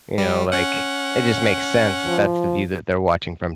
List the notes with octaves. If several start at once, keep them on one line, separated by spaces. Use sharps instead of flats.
G3
C#4 F#5
F3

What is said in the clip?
You know, like it just makes sense that that's the view that they're watching from